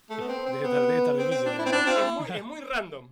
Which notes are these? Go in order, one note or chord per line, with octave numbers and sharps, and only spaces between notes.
A3
B3
C4
C4
B3
C4
C4
D4
E4
C4
D4
C4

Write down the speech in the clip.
Que debe, estar, debe estar difícil. El, Es, muy, es muy random.